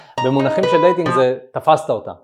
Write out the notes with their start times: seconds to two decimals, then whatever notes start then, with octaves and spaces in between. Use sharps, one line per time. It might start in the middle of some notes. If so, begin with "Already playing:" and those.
0.18 A#5
0.39 D#4
0.63 B4
1.06 F3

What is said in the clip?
במונחים של dating זה תפסת אותה.